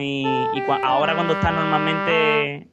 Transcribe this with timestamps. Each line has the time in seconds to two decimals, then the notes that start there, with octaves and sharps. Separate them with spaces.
0.24 A4
0.55 G4
0.87 D4
1.01 G3
1.48 G3
2.11 A3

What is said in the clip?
Y, y ahora cuando está normalmente,